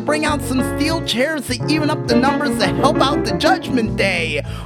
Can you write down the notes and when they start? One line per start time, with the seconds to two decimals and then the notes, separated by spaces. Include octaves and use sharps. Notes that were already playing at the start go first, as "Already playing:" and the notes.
Already playing: A#2 F3
0.08 F4 A4
0.25 C#4
0.42 A#3
0.59 C#3 F3 C#4
1.60 C#3 F3
2.11 A#3 D4
2.28 C#4
2.45 A#3
2.61 C#3 F3 C#4
2.78 A#3 D4
2.95 C#4 E4
3.12 E4 G4
3.29 D4 F4
3.46 C#4 E4
3.63 A#2 G3